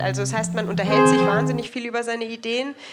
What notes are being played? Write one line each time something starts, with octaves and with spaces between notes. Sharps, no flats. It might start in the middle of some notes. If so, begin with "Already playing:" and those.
Already playing: C3
F3
F3
D#3 C4 G#4 C5
D#3
F3
F3
D#3